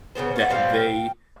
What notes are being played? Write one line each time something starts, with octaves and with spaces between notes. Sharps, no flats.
C#3 G3 B3 C5
A3 F5 F#5
B2 G3 C4 F5
G5